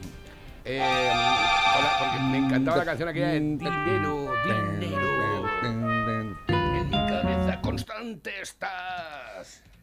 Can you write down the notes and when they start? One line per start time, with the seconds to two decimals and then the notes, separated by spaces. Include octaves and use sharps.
0.79 F5 G5 A5 D6 D#6
3.61 G4
4.26 D5
4.92 C#5
5.43 A4
5.82 D#5
6.49 G2 D#3 A3 F4 B4
6.62 G#1 D2 C#3
6.93 G#3 F5
7.23 E2 F#3 A3 B3
7.64 D2 G#2 B3 C#4